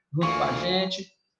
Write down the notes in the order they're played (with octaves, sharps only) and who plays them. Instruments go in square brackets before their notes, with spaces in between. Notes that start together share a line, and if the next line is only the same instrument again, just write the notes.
[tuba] D2 [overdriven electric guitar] E3 A#3 [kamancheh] F4 G#5 [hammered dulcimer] C#6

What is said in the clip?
junto com a gente,